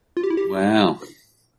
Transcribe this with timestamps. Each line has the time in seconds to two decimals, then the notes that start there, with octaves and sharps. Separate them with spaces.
0.17 F4
0.24 G4
0.30 E4
0.37 G4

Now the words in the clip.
Wow.